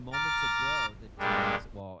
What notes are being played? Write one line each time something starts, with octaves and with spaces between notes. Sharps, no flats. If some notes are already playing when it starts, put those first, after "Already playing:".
A#5 D6 F6 A6
G2 A#2 G3 G#3 D4